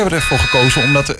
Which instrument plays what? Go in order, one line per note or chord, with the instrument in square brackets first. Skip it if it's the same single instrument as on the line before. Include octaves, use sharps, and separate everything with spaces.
[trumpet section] G#3 A3 B3 D#6